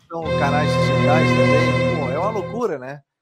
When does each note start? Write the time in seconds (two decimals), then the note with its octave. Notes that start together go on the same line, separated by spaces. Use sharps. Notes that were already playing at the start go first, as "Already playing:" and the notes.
0.25 E2 B2 C5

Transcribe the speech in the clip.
são canais digitais também, pô, é uma loucura, né?